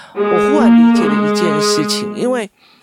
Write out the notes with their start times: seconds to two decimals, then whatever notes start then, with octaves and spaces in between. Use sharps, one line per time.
0.15 G#3
0.56 A#3
0.98 G#3